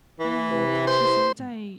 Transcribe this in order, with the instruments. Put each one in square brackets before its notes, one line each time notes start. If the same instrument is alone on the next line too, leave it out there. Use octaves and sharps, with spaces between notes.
[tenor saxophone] E3
[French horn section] C3 E4 B4
[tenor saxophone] C5